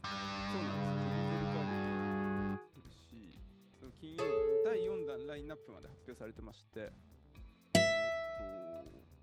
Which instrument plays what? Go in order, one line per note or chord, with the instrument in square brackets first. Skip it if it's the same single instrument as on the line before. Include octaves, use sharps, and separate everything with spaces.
[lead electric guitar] G2
[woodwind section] C#3
F#4 G#4 G#5
[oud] G#4 A4 C#5
[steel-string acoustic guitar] E5